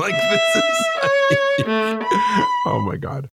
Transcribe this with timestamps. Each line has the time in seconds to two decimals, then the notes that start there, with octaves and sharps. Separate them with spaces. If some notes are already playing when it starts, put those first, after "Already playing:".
0.11 E5
1.00 C#5
1.66 A3
2.03 B5